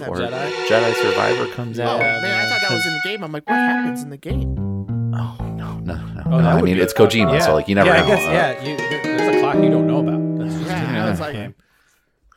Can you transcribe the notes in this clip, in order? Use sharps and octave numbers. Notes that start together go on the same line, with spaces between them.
F#4 A#4 B4 A5 F6
F#5 C#7
B3 G#5
C2
G2
A#2
A1
E3
A4 B4 C#5
C#5 G5 D6
G#4 B4 E5 F#5 C#6 E6
C5 D5 E5 A5 C6
G4
C#6
D#5
C#5
A#5
A#4
F#5
D#4
G#4
F#4
E3 G3 D#4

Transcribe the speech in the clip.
that? or Jedi. Jedi Survivor comes Yeah, oh out. man, I man, thought that was in the game. I'm like, what happens in the game? Oh no, no, no. Oh, no. I mean, be it's fun. Kojima, Yeah. so like you never yeah, know. I guess Uh, yeah. You there, there's a clock you don't know about. That's just Yeah, I was like, game.